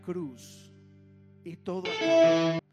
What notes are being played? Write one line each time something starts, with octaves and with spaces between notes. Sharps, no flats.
A4
E4
E3